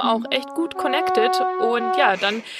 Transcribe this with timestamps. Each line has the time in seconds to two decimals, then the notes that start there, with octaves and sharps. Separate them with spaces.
0.23 C#4
0.75 F#4
1.79 F#4